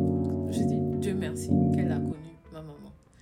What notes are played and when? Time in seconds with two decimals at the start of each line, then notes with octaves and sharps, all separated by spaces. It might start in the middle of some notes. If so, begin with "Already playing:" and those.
Already playing: F#2 D3 F#3 A#3
0.55 F#2 D3 F#3 A#3
1.48 F#2 D3 F#3 A#3